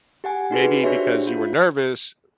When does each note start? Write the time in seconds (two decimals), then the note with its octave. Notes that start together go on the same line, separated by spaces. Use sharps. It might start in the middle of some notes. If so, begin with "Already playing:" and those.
0.24 G4 F#5 G#5
0.51 D#4 F#4 G#4 B4
0.84 D4 F#4 G4 C5 C#5 E5
1.27 F4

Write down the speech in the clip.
maybe because you were nervous